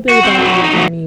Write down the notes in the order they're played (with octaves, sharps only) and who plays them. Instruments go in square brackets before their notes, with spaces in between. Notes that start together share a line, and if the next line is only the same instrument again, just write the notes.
[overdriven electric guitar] F#4
C4
B1 F#3
D#4
D2 F#3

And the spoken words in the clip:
bit about your journey